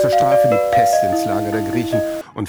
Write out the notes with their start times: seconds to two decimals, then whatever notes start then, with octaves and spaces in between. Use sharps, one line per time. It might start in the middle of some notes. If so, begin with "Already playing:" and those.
Already playing: F#4 D5
0.13 F5
0.32 D5
0.52 B4
0.73 F5
0.93 D#5
1.12 E4
1.33 E4
1.53 E4
1.73 E4
1.93 D#5